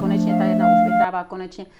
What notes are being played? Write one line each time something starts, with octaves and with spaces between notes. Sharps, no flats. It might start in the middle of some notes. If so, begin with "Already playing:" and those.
Already playing: F3 A3 D4
F5
E5
F5
F5